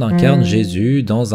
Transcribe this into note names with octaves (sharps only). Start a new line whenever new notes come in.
F3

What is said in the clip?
incarne Jésus dans